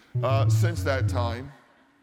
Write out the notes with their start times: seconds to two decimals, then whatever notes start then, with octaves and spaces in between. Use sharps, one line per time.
0.15 B2
0.30 A2
0.38 G#2
0.46 A2
0.77 F#2
1.00 G#2
1.08 F#2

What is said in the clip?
uh, since that time.